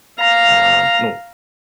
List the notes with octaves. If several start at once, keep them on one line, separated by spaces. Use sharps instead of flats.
F5 A#5